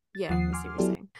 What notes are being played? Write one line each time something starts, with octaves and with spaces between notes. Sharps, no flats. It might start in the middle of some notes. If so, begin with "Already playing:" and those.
A6
D#2 F3 F#5 D#6 C7
G#5 C6 D6 F6
F#3 B3 E4 G4 A4 D5